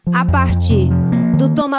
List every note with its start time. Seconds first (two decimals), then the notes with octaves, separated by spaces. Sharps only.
0.07 F3
0.28 F2
0.49 F2
0.70 C3
0.90 F3
1.12 A#3
1.33 D#3